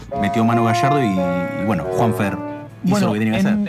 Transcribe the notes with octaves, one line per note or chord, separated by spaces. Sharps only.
C#3
F4
C#4
F#2
D4